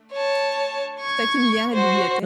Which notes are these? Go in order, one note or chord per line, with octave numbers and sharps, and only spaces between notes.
C#5 A5
C#6 G#6
F#4 C5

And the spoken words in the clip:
C'est peut-être une lien à la bibliothèque.